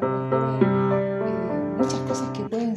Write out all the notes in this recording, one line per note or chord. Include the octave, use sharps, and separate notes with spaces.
C3
C3
G3
D5
A3
D4
C3
C3